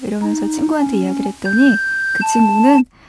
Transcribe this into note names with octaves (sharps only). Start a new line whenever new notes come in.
D#4
C#4
G6
A5